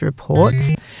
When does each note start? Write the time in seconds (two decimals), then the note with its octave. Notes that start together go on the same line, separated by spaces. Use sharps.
0.35 G#2
0.44 A#2
0.53 C3
0.61 C#3
0.69 D#3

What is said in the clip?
reports,